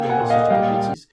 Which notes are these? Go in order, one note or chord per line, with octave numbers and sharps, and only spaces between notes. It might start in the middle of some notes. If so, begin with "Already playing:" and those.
Already playing: A#3 F5 G5
F#5 G#5
A#2
D#5 F5
G3 F5 G5